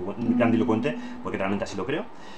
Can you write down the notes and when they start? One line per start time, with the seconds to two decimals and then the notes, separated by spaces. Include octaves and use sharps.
0.21 A#3 B3